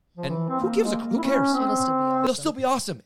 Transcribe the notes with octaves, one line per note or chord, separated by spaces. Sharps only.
F3
E3
C4
A#3
G#3
A#3
E4
C#4
C4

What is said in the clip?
And who gives a who cares? It'll still be awesome. It'll still be awesome.